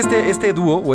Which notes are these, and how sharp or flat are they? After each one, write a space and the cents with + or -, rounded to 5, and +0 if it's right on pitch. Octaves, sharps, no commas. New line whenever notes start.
A3 +0 F4 +0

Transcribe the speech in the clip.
este, este dúo o